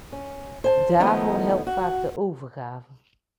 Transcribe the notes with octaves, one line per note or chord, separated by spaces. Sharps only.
C#4
C5 G#5 A5
D#3 F3 A3 B3 D#4 E4
F#4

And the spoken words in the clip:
Daarvoor helpt vaak de overgave.